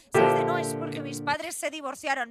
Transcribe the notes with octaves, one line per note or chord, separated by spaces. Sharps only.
A#2 D3 F3 G4 E5